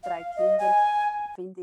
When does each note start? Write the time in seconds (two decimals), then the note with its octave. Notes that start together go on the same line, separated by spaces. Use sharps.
0.03 F5
0.36 D#5
0.59 G#5